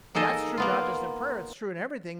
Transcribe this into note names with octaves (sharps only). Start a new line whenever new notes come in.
A#3 D#4 G#4 A4 D#5
A#3 B3 F4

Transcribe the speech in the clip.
that's true not just in prayer, it's true in everything.